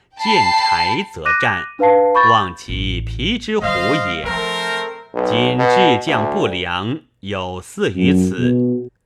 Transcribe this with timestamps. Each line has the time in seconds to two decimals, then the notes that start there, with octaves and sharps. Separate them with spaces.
0.18 G5 A5 B5 C7
1.25 D6 F#6 A#6 D#7
1.79 D4 B4 F5 A5 C7
2.15 B5 C#6 G6 A6
2.69 A1
3.61 D3 G3 C5 D#5 F5
4.24 F3 A3 C4 A#4
5.14 B1
5.59 B2
6.07 D2
7.96 F#2
8.38 B2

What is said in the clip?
见柴则战，望其皮之虎也。今智将不良，有似于此，